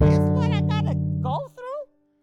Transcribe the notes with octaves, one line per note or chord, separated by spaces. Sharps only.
F#2 D3